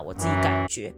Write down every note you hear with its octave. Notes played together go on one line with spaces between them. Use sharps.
F#2 E3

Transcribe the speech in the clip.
我自己感觉。